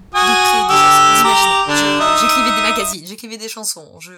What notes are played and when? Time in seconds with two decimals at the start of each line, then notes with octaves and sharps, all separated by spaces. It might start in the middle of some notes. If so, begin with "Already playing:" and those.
0.14 F#4 G#5 D#6
0.69 D3 G4 E6
1.24 G4 A#5 D6
1.68 D3 D4
2.00 D#4 E5 D#6